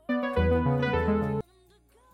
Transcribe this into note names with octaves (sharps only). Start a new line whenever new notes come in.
B3 D5
B3 C#5
E2 B4
B3
C#3
B3 B4
E2 A4
G#3
C#3